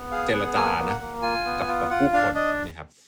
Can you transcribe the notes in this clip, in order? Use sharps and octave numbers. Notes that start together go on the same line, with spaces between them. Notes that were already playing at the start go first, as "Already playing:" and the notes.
Already playing: B3
G#4 F5
B3 F#5
A#3 G#5
A#3
F#5
A#3
F4 G#5
B3
F4
F4 F#5
D4 F5
D4 D#5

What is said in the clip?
เจรจานะกับกับผู้คนนะครับ